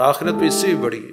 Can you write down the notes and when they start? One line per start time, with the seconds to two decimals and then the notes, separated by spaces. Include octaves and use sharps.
0.25 G#3
0.29 A4
0.34 E4
0.39 G4